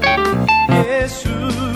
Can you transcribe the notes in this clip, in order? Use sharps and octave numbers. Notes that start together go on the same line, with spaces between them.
C#5 G5
G4
B1
A5
C3 F3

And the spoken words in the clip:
耶稣